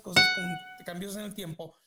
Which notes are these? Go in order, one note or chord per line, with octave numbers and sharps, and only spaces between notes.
F#5